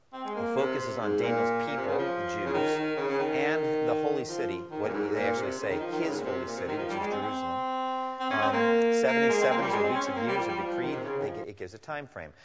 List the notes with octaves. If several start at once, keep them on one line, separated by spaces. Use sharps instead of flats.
C4
G#3
A#3
C3
C3
G#2
A#2
A#2
C3
C#3
F3
C#3
D#3
D#3
C#3
C#3
D#3
F3
D#3
A#2
G2
G#2
G#2
A#2
C3
C#3
D#3
F3
D#3
C#3
G#2
A#2
C3
A#2
C3
D#3
F3
G3
G#3
C4
C4
C4
C#4
C4
A#3
A#3
G#3
C4
A#3
F3
G3
G#3
C4
C#4
C4
A#3
G3
F3
G3
F3
D#3
C3
C#3
D#3
F3